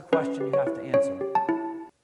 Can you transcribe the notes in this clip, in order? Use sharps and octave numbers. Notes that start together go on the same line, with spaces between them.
C#4 B4
G4
C#5
E4
C#4 C#5
G4
A5
E4